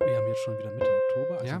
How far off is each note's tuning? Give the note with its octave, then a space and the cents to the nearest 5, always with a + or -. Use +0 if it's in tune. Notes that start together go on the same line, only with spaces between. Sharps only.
C5 +20
C5 -5